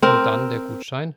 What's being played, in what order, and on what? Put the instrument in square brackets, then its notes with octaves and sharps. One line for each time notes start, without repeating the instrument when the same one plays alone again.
[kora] C4 A#4